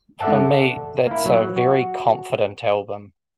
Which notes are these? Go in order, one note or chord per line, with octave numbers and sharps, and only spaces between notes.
A4 D5 E5 F#5 A5
A#3 E4
F#3
F#4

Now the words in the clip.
for Mm. me, that's a very confident album